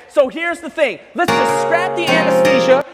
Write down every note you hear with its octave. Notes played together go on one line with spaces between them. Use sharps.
A#3 C#4 F#4 G#4 A#4 D5
C#3
C3 F3 G#3 C4 C#4 D#4
G#4 A#4 D5 D#5